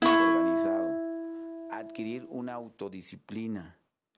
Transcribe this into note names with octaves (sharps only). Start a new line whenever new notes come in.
E4 C#6